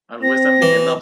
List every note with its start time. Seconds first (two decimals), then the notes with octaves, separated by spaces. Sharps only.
0.23 C4 A#6
0.62 E3